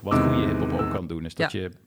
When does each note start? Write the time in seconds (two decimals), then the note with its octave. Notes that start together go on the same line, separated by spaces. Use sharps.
0.11 E2 C3 D#3 G#3 D6 E6
0.79 E6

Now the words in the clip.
Wat goede hip-hop ook kan doen, is dat je